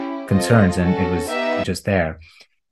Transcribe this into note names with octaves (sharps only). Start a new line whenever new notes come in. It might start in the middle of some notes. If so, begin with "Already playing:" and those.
Already playing: C#4 E4 G4
C4 F4 A4 D#5
C#4 F#4 A4
B3 D#4 G4 E5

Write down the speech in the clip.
concerns and it was just there.